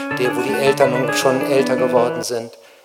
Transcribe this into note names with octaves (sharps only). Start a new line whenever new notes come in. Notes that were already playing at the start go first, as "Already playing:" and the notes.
Already playing: C#4
D3 A4
G#4
D4
F#4
A3 F#4
D3 A4
B4
D3
B4
D4
G#4
E3
D4
B3
E3
E3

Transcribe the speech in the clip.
der, wo die Eltern schon älter geworden sind,